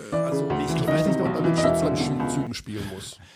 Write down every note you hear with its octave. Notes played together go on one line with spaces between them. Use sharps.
E3 D5
C#3
D2
E3
D#3 D#5
C3
B1
E3
D#5
E1 E5
D3
B2
C#2